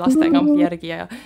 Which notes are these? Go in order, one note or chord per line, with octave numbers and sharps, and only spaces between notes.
C4
D#4
E4
C#4
D4